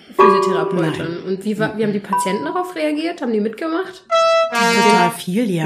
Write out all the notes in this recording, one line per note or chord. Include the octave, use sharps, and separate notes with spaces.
F#4 G4 D5 A5 B5 D6
B5
E5
A#3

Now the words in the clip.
Physiotherapeutin. Und wie, wie haben die Patienten darauf reagiert? Haben die mitgemacht? Dieses Total viel, ja.